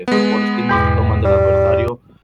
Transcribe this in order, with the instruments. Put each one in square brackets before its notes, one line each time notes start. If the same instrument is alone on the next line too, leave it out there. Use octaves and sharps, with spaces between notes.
[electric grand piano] G#3 B3
[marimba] E2 G#2 B2
[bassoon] G3